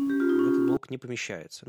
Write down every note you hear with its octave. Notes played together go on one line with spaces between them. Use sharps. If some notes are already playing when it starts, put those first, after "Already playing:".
Already playing: C#4
G4
F4
D#4
C#4